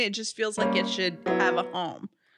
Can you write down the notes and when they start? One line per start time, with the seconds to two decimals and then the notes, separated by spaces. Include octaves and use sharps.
0.58 G3 A#3 C#4
1.26 F#3 B3 E4